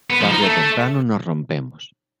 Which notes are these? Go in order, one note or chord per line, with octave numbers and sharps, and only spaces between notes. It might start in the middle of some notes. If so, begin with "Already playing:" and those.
B3
F3
D#4
A3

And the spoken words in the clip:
tarde o temprano nos rompemos.